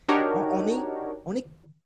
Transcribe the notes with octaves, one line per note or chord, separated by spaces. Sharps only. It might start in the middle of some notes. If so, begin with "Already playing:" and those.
D4 D#4 F#4 G4 A#4 C#5